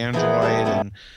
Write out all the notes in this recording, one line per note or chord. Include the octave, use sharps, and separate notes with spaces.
E3 F3 B3 D#4 G#4 F#5
G3 A3 A4 C#5
B2 G3 A3 B3 C#4 E4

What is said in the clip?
Android and